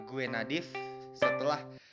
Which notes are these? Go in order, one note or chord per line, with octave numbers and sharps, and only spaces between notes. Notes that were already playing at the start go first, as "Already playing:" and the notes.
Already playing: G4
C3
G4
C3 D5